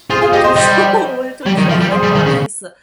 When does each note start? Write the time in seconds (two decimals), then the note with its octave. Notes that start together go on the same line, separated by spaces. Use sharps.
0.10 F4 G#4 C5
0.21 F4 G#4
0.33 D#4 G4
0.44 C5 D#5
0.56 G3 C5 D#5
1.46 G3
1.58 D#3
1.70 F3
1.81 G3
1.92 G#4 C5
2.03 G3
2.15 D#3
2.26 C#3